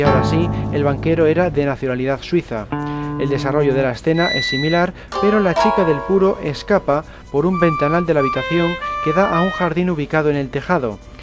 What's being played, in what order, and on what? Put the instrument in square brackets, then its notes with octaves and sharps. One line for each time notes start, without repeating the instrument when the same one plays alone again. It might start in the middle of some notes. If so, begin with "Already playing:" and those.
[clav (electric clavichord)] G#1 D2 A4 C#5 G5
[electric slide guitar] D3
[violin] B6
[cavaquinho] G4 C5 D5
E4 A#4 C#5 G#5
[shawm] D6
D6
C5
D5
D#5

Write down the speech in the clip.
ahora sí, el banquero era de nacionalidad suiza. El desarrollo de la escena es similar, pero la chica del puro escapa por un ventanal de la habitación que da a un jardín ubicado en el tejado.